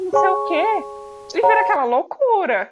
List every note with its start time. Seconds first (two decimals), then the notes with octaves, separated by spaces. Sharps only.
0.13 G#4 C#5 G#5 C#6
1.43 C#5 F#5 A#5